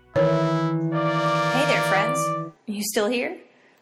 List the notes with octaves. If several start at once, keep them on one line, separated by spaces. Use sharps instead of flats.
D#3 E3 E4 C#5
A#3 D5